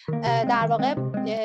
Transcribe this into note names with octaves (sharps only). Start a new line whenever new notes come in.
D#3 A#3
C3
G#3 C4
D#3
G#3 C4
C3
G#3 C4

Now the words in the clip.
در واقع